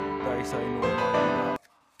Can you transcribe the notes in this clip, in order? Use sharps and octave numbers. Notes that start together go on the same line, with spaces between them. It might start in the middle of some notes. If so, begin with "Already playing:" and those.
Already playing: D2 D3 G3 B5
D2
D3 G3
F2 C5 C6
B4 B5
C3 E3 G3 B3 D4 D5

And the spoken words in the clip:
大祭のお参りが